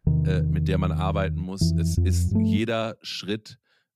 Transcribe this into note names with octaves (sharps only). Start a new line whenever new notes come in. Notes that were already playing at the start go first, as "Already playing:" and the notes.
E2 C3 D#3
F2 E3
F2 F3
G2 F3 A3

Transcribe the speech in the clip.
äh, mit der man arbeiten muss. Es ist jeder Schritt